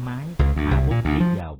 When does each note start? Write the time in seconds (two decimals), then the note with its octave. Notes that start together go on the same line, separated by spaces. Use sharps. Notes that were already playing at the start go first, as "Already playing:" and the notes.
0.39 C#2
0.56 D2
0.71 C2
0.91 A#2
1.05 D2
1.20 F3